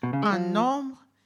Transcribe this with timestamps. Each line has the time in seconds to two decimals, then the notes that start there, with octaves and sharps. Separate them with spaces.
0.03 B2
0.13 C#3
0.23 G#3
0.32 F3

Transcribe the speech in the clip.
en nombre